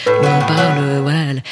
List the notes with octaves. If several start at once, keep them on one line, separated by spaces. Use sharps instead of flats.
A2 B4
F#3 B3
A2
F#3 B3